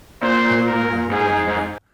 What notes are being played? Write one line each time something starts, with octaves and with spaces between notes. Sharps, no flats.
A#2 C5
A#4
G#2 G#4
G#2